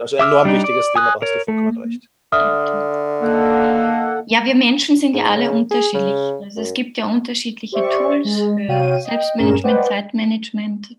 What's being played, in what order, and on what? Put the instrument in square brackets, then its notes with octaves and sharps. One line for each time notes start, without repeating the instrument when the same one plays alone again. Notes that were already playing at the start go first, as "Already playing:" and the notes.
[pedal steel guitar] E5 D6 E6 F6
G3 D4 D#4
D5
G#5 D#6 F#6
A#4 C#5
A3
[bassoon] D3 [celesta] E5 D#6 F6
[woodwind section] D#3 A#3 [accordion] A4 F#5
[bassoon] G#2
C#3
G#4
C#3
F#2
[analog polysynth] G4 C5 D5 E5 C#6
G#3
C3 F#4 C#5 F5 G5 D#7
D#5 G5
G2 A#2 C#4 G#4 A#4 E7
B4 C5 D5 D#5 F#5 G5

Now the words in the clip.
Also ein enorm wichtiges Thema, da hast du vollkommen mhm. recht. Okay. Ja, wir Menschen sind ja alle unterschiedlich. Also es gibt ja unterschiedliche Tools für Selbstmanagement, Zeitmanagement.